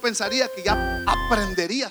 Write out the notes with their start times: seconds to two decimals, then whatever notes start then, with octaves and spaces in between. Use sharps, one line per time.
0.22 C5 G6
0.68 A1 F2 F3 G4 G6
1.07 D#1 C6 A6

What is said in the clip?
pensaría que ya aprendería